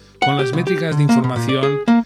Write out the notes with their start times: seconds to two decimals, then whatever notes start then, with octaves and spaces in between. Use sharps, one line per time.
0.22 F#5
0.39 G4
0.53 C2
0.67 G4
0.91 D3
1.09 A#3
1.24 B2
1.36 A#2
1.49 D5
1.63 G#4
1.88 A#3